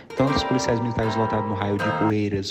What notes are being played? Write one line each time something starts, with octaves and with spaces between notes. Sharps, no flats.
A#4
C5
C3 G3 A#3 A#4 D5
C3 G3 A#3
F2 D#3 A#3 A4 C5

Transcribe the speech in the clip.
tanto os policiais militares lotados no raio de Poeiras,